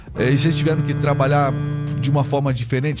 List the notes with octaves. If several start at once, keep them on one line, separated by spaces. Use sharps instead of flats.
A#1 D3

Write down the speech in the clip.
e vocês tiveram que trabalhar de uma forma diferente?